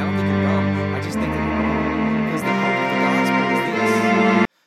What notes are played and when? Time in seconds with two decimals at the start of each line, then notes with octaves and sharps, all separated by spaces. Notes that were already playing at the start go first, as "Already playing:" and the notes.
Already playing: G2 D3 G3
1.11 D#2 D#3 A3 C4
2.42 C3 G3 C4 F4 A#4
3.72 A2 G3 A#3 F4 A4